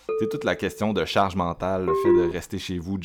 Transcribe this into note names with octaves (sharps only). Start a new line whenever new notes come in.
A4
G4
F4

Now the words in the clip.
tu sais, toute la question de charge mentale, le fait de rester chez vous, de